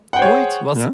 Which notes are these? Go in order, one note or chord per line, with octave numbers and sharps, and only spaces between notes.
G#4 C5 C#5 F#5 G5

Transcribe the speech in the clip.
ooit was Ja.